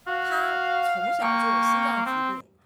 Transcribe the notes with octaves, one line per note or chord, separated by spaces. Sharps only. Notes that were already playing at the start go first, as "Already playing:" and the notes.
F#4 F5
A#3 G5 C#6
C4